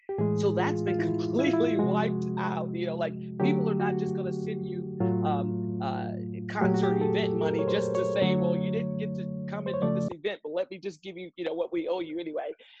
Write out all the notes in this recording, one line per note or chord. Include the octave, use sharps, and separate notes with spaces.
G4
A2 E3 G#3 G#4
F4
F4
E4
E4
F4
E4
C3 F3 G#3 F#4
D3 F#3 A3 G4
F#4
A2 F#3 A3 F4
A#2 F#3 A3 G4
F#4
G4
G#4
A4
A#4
C#5
C5
C#5
D3 F#3 A3
C5
C#5
C#3 F3 A3 D5